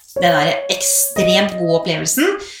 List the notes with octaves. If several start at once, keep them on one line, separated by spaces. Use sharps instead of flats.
C#5
D#5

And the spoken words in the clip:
den der ekstremt gode opplevelsen.